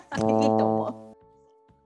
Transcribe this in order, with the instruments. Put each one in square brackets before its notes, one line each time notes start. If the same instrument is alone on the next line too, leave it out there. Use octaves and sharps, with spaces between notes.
[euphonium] A2